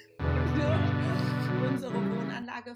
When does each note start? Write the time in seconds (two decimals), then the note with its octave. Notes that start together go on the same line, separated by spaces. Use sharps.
0.20 E2 B2 D3
0.63 G2
1.05 F#3
1.48 F#3
1.89 C#3 E3 G3
2.11 C#3 E3